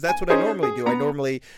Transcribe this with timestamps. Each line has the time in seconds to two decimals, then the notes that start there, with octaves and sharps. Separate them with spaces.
0.09 G#5
0.30 C#4 D#4 G#4 C5
0.63 G#4
0.86 B3 A#5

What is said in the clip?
that's what I normally do. I normally